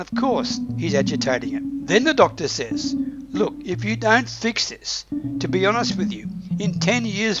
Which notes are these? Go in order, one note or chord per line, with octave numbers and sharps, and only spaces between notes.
A#3
B3
B3
A#2 B3
G3
C4
B3
B3
C4
C#4
C#4
C#4
C4
A2
D4
C#4
C4
D4
A#2
D4
B2 C#4
C4
B3
G3
G#3
F#3
F3
D#3
B2 E3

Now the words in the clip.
of course, he's agitating it. Then the doctor says, Look, if you don't fix this, to be honest with you, in 10 years